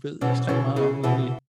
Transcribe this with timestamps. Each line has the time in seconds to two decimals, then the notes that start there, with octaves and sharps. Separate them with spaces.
0.21 B2 E3 C#4
0.49 B2 E3 C#4
0.76 C#3 E4
1.04 B2 E3 E4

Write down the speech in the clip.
ved ekstremt meget om, nemlig